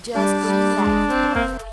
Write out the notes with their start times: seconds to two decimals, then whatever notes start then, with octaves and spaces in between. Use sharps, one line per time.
0.15 G3 D4
0.47 G3
0.78 G#3
1.12 C4
1.35 A#3